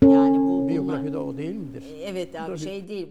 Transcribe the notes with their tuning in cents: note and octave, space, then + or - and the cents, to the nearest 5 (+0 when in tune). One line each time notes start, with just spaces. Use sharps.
C#4 -20 A4 +40